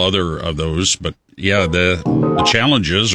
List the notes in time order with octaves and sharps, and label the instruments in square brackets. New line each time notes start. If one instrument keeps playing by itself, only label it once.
[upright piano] B4
[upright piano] F#1 [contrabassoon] D#2
[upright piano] A4 C5 D#6
F5 G#5 C6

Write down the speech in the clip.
other of those. But yeah, the the challenges